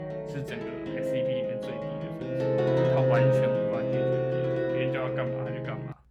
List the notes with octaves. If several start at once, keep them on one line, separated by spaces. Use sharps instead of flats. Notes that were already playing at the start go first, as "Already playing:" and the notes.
Already playing: D#3 F#3
A3
D#3
G#3 A4
E4
G#3
D#3 C4
D#3
G#3
G#3
D#3 C#4
D#3
E3
C3
G#3 A4
C3 F#4
E4
E3 D#4
E4
C3
G#3 D#4
C3
E3
C3
A3 F#4
C3
E3 F#4
E4
C3
F#4
A3 E4
C3
G#3
G#3
D#3
D#3